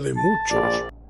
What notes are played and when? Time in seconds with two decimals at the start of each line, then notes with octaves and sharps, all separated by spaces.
0.17 A5
0.50 A#1 D5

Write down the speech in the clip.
de muchos,